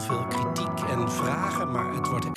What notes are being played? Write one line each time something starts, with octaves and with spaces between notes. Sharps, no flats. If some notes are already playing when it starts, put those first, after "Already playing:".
Already playing: A2
F#2 C#6
B3
B5
E3
D6
F#2
F#2 D6
B3 D6
E3 C#6
F#2
C#6
B3 D6
F#3
C#6
D3
C#6
E2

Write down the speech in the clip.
veel kritiek en vragen, maar het wordt